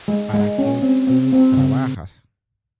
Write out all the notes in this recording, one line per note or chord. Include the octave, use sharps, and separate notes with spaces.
G#3
G#3
C#4
C4
C4
C4
C#3